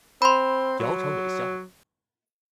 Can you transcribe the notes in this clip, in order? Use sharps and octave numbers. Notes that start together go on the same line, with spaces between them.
C4 B5 C6
F#3